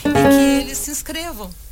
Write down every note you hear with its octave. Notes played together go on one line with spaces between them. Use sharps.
D4
C#3
C#4